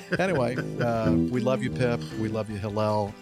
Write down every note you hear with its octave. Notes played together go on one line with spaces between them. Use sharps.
D#1
G#1
E2
G#3
D#2
C2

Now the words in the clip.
Anyway, uh, we love you, Pip. We love you, Hillel.